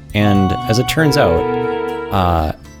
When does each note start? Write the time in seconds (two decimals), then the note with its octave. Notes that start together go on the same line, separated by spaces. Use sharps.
0.20 B2 F#5 C#6
0.98 B3 E4 A4 A#4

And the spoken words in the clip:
And as it turns out, uh,